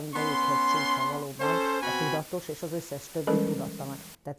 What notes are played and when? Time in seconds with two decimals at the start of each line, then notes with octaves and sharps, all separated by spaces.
0.15 B3 C#4 C6
1.40 C#4 A4 C5
1.82 B2 C4 F#4 G#5 B5
3.27 E3 G3 G#3 C#4 A4 A#4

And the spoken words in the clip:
mint a jéghegy csúcsa valóban, a tudatos és az összes többi tudattalan. Tehát,